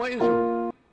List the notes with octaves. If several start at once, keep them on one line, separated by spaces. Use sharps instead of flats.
A#3 F4 A#4